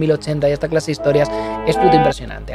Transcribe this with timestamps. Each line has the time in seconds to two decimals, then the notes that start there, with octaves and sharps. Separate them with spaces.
0.99 A2 E4 E5
1.32 A4
1.74 A3 B3 G5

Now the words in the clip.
1080 y esta clase de historias, es puto impresionante.